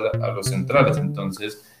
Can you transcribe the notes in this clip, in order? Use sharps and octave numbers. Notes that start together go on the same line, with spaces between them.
A#2
C3
D3
D#3
D3